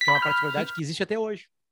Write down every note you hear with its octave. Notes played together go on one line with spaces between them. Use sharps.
B6
B5
G6
F6